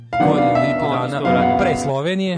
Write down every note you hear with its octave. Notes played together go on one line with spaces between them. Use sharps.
F5
D#3 F#3 B3 D4 F#5
F5
E5
F#2 C#3 F#3 B3 F5
F5
F#5
F5